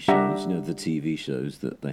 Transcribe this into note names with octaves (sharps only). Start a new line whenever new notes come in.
G3 D4 G4 E5 F#5 A#5